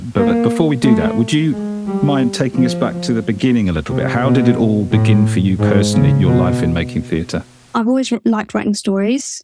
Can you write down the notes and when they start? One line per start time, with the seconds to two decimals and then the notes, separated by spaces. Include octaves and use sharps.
0.16 A#3
0.83 A3
1.52 G#3
1.86 G3
2.54 F3
3.89 C3
4.23 B2
4.91 A2
5.59 G#2
5.93 C#3
6.27 B2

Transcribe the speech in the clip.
But before we do that, would you mind taking us back to the beginning a little bit? How did it all begin for you personally, your life in making theatre? I've always liked writing stories.